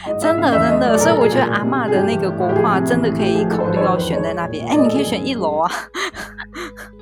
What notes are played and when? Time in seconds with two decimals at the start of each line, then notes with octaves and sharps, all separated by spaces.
0.06 G#2 D#5
0.21 G#2 E5
0.37 C#3 F5
0.52 E2 E5
0.69 A3 D#5
0.84 F#3 D5
0.95 A4
1.01 B2 A#4
1.11 A4
1.15 B2
1.21 G#4
1.32 A#2
1.47 A#2
1.63 C3
1.78 C3
1.88 G#4
1.94 G2 G4
2.09 E3
2.25 A2
2.40 A2
2.49 G4
2.56 F3 G#4
2.72 C3
2.87 E3
3.02 A2
3.18 A3 G4
3.34 F3 G#4
3.49 G#2 A4
3.60 C5
3.65 F3 B4
3.77 C#5
3.81 D#3 C5
3.96 E2 B4
4.13 G#3 C#5
4.28 G#3
4.43 A#2
4.59 A#2
4.71 D5
4.75 A3 D#5
4.86 A4
4.91 D#3 G#4
5.07 F#2
5.22 F#2
5.38 G#3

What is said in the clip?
真的 真的，所以我觉得阿妈的那个国画真的可以考虑要选在那边，哎你可以选一楼啊。